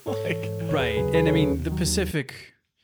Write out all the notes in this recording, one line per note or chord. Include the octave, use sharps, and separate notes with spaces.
G#2 A4 C#5
E3
G#2
E3
C#5
D#2 G#4 B4
C#3 F#3 G#4 B4
D#2 G#4 B4
A4 C#5
C#3 F#3
D#2
D#3 F#3
D#2